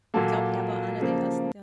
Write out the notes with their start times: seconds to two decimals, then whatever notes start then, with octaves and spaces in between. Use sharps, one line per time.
0.14 A#2 F#3 A#3 A4
1.01 C#3 F3 A#3